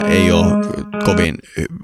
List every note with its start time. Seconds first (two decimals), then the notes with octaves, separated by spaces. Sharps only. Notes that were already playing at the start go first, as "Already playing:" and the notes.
Already playing: G#3
0.94 G#3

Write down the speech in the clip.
ei ole kovin